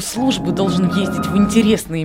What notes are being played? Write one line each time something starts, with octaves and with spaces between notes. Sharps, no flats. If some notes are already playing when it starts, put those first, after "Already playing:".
F1 G#5
C#3
F3
F2 D#6
G#3 D#6
F6
F2
D#2 D#6
G#3